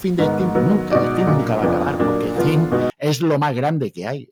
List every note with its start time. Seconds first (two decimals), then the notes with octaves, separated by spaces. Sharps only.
0.18 G#2 D#3 G#3 B3
0.55 D#3 F#3 B3
0.91 B2 G#3 D#4 F#4 D5
1.27 A#2 F#3 A#3 D4
1.63 F2 F3 B3 D4
2.00 A#2 F#3 A#3 D4
2.35 D3 F3 B3 D4 F4
2.71 B2 G#3 B3 D#4 F#4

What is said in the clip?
fin de Steam. Nunca, Steam nunca va a acabar, porque Steam es lo más grande que hay.